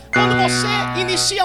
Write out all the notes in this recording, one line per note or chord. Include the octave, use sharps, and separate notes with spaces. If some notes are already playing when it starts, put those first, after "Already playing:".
B2 F#6 C7